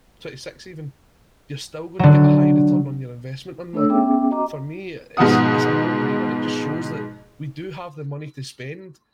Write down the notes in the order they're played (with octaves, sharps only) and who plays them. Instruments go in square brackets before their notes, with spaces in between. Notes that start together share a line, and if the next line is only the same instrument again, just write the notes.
[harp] D3 F#3
[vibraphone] A3 D4 A4 C#5 E6
B3 C#4 G#4 E5 G5 D6
F#4 D#5 A#5 D6
[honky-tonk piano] G#2 B2 F3 F#5 D#6